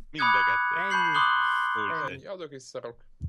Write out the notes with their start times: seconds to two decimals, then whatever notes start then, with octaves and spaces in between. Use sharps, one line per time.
0.18 B5 D6 D#6 F#6 G#6 C#7
0.90 A5 B5 C#6 G6 C7 F#7
1.15 C6 D6 D#6 F#6 F#7 G7